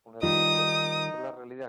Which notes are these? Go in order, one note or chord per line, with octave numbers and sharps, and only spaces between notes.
D#3 G3 D#4 F4 D#6